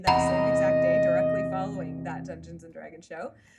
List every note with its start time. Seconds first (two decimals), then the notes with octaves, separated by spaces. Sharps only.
0.07 E2 C3 D#5 F#5 A#5 B5